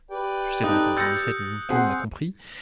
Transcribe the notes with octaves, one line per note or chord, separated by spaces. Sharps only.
G4 B4 D5 G5
D#4 A4 D#6 F#6
E6 G6 A6 A#6 C#7
C4 G#4 F#5